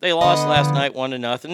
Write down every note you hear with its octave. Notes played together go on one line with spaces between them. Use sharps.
D3 B3 D#5
D3 E3 F3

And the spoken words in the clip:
They lost last night, one to nothing.